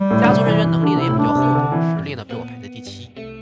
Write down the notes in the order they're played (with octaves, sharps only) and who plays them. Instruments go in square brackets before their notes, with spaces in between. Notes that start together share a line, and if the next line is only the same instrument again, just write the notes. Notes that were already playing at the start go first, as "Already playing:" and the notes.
Already playing: [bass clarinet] G3
[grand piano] A2
D3
C3
E3
E3
[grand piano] D3 [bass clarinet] D4
[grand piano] C3 [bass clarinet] E4
[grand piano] A2
[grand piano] G2 [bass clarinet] D4
[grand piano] C3
D3
E3